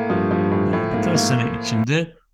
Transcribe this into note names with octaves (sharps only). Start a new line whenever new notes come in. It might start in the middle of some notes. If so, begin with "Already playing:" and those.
Already playing: A2 A#3
G2 F3
F3
A2
A2
G#2 A#3
A#3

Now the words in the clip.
e, birkaç sene içinde